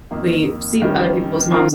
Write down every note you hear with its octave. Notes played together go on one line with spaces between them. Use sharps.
F2 D#3 A#3
F2 D#3 G3 C#4
F3 C4 F4 A#4